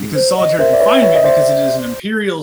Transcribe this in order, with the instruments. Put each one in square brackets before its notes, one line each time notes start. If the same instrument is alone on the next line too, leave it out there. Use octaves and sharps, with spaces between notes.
[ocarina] C5
D#5
[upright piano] A#4 C5 [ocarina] E5
[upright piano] D5
B4 C#5
B4 C#5
D#5
C5 D5